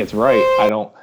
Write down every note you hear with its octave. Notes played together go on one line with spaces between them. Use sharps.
C5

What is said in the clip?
it's right. I don't.